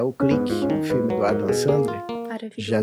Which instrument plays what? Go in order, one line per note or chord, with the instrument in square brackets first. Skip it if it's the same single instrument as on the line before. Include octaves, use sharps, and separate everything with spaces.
[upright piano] C#4
[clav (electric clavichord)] G#2 [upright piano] B3
[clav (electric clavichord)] G#2 [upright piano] F4
[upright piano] C#4
[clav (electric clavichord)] D#3 [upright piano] D#4
[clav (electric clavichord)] G#2 [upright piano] B4
[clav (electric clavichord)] F#3 [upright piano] B4
[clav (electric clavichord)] G#2 [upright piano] A#4
[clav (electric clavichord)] B2 [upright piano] G#4
[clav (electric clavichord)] A#3 [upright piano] G#4
[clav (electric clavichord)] F4
A#3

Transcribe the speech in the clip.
O Clique, um filme do Adam Sandler. Já